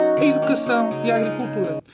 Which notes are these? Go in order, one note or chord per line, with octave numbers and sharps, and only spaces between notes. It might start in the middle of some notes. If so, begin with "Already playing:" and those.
Already playing: F#3 C#4 D#4 F#4
D#3
A#3 C#4
F#3 D#4
C#3 D#4
F4
G#3
D#4
C#3
C#3